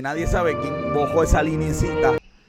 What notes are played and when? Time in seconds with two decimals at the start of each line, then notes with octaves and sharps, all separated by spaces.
0.14 A2 F3 D5
0.47 F2 C3 D#3 D5
0.81 D#2 D#3
1.12 G2 F3
1.45 D#2 D#3
1.77 F2 D#3 A#4